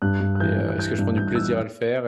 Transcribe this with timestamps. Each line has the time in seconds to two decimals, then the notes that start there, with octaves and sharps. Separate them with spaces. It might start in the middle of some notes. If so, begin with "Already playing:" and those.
0.02 G2 F#6
0.20 G2
0.35 F#6
0.40 E3 G6
0.60 G2
0.70 F#6
0.79 E3 G6
0.99 G2
1.18 G2 G6
1.27 F#6
1.35 E3 E6
1.44 F#6